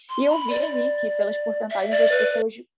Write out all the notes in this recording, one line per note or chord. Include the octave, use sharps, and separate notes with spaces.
C6
B5
D5
E5
D5
B4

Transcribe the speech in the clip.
E eu vi ali que, pelas porcentagens, as pessoas